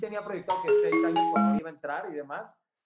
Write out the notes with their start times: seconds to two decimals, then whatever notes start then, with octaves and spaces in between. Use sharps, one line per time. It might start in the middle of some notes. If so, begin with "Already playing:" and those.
0.50 A#5
0.68 G#4
0.92 E4
1.16 G#5
1.36 G#3